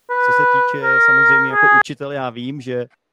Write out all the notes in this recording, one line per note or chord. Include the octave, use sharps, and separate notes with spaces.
B4
A#4
G#4